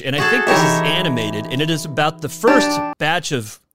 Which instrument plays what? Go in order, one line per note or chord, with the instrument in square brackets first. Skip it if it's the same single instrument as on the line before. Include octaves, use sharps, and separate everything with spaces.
[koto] F#4 G#4 A4
[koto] E3 D#4 E5 [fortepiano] G4 C#5 G5
[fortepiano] D4 A5 [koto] G4